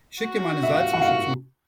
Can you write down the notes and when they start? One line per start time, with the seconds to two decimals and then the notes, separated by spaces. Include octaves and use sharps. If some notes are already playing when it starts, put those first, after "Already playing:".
0.22 F#4
0.63 E5
0.75 F5
0.93 F#5
1.02 F5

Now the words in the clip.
Ich schicke dir mal eine Salzmische zu.